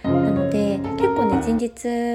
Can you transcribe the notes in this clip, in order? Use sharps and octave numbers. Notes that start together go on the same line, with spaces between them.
F#2 C#3 F3 D#5
F5
D#5
C#5
A4
A#4
A#4
D#2 D#3 F#5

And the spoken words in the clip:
なので結構ね前日